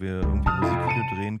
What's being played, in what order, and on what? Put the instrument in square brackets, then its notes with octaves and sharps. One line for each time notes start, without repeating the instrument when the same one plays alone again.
[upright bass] C#2 D3 [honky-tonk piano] G3
[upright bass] C3 [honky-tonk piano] A5 D#6 F6
[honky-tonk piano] F2 E4 F4
A5 C#7 D#7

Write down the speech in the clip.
wir irgendwie Musikvideo drehen